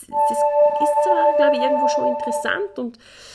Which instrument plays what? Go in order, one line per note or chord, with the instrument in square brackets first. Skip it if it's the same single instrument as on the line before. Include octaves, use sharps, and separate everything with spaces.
[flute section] D5 A5